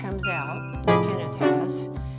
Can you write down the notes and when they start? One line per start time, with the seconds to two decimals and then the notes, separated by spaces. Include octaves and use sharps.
0.23 F6 D#7 E7
0.87 A2 F3 G#4 D#5 B5 D6
1.40 C#3 D4 F#4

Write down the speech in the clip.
comes out that Kenneth has.